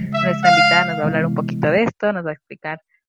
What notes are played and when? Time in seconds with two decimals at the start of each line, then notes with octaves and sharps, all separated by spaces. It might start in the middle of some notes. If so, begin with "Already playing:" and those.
Already playing: C#3 F3 G#3
0.13 E5
0.44 F5
1.03 C3 E3 G#3 B3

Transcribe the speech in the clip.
nuestra invitada nos va a hablar un poquito de esto, nos va a explicar